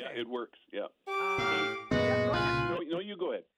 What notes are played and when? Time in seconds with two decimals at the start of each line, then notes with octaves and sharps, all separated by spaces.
1.08 G4 D6
1.38 A2 F5
1.91 F#2 A#2 G#3 B3 F#4 B4
2.33 C2 A#2 C#3 F4 B4 G#5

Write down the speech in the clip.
Yeah, it works. Yeah. Uh, hey, yeah, go ahead. no, no, you go ahead.